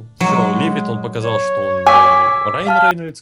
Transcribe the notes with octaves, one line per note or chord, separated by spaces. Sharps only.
F#3 G#3
C#5
G#5 D6 E6 B6
F5 A5 F6